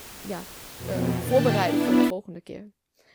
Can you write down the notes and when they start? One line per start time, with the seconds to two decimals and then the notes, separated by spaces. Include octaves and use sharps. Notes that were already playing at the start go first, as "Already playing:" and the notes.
0.77 F2 B2
1.17 A#2 D#3 D4 G5 A5
1.59 B3 D4 E4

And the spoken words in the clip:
ja, voorbereiden voor de volgende keer.